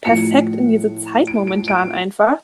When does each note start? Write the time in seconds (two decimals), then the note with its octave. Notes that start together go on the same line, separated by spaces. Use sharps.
0.05 A2 F3 A3 C#7
1.27 D7
1.47 D7
1.68 D7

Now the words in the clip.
perfekt in diese Zeit momentan einfach,